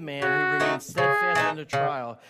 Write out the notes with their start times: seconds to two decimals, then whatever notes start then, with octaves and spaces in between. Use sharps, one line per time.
0.22 C#3 F#4
0.60 E3 A3 D#4
0.98 C#3 G#4
1.35 E3 A3 D#4
1.73 C#3